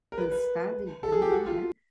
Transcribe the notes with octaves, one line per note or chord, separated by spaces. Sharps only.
A#4
B4
B4
A4
G#4
G4
F#4
F4